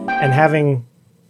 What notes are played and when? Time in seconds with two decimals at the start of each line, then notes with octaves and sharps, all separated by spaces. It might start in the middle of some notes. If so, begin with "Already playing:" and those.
Already playing: G3 A#3 C#4 E4 G4
0.08 G5